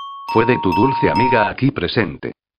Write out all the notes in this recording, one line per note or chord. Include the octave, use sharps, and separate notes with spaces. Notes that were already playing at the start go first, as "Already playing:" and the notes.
Already playing: C#6
A#5
A#5
A#5